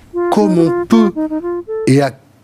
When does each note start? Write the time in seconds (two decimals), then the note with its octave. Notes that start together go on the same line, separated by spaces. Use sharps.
0.14 F4
0.40 D#4
0.57 F#4
0.65 F4
0.90 F4
1.15 D#4
1.30 D#4
1.42 F4
1.67 A4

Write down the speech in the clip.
comme on peut et à